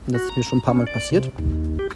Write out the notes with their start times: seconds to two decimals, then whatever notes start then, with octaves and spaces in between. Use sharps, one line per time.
0.15 F#4
0.29 A#5
0.69 C#4
0.87 D5
1.11 C3
1.39 D#2
1.79 G4